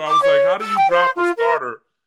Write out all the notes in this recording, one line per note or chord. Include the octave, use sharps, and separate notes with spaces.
D6
C#5
E6
G5
C5
F4
A#4